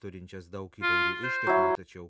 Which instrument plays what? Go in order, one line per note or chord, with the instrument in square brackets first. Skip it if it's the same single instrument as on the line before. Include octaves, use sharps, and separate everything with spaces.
[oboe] F4
C5
[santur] F#3 E4